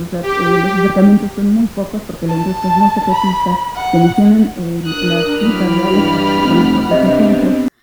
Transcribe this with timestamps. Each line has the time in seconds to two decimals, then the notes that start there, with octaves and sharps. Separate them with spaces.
0.23 G4
2.28 A5
3.12 B5
3.75 F#5
4.87 D4 A#4 D#6 F#6
5.36 E3 F#3 G4 B5 F6
5.93 G2 D#5 G5 A6
6.42 F1 F#5
6.91 C3 B3 C4 D4 D#5